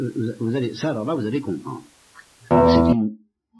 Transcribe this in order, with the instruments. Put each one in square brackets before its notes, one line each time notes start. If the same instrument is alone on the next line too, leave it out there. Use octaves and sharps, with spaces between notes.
[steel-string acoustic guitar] E2